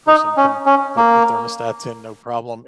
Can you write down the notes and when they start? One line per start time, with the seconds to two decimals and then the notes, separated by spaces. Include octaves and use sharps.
0.07 D#4
0.37 C#4
0.66 C#4
0.97 A#3